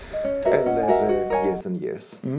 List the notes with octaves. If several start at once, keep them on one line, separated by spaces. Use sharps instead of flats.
D#5
C#4 C#5
F#4 A#4 B4 D#5 E5
C#4 D#5 F#5
G#5
F#4 A#4 D#5 E5 F#5
F#4
A#4 C#5 G#5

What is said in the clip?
eller eh, Years and Years.